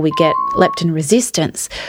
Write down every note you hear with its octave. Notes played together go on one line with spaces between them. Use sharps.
C6
C6
C#6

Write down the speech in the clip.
we get leptin resistance,